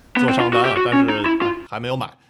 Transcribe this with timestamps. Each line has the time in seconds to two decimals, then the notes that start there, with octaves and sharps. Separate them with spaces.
0.17 B3
0.29 C4
0.40 F4
0.53 F#4
0.65 G4
0.77 F#4
0.93 C#4
1.09 D#4
1.26 E4
1.42 F4